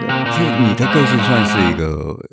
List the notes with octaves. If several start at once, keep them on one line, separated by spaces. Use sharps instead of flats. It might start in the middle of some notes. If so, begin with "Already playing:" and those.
Already playing: A#3
C3
A#2
G2
G#2 A#3
G2
G#2 G#3
G#2
A#2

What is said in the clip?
对，所以你的个性算是一个